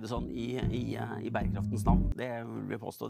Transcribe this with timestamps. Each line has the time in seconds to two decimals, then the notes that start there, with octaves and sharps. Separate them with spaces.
0.16 C4
0.62 A2
1.41 F2 G#2
1.85 F#1 D3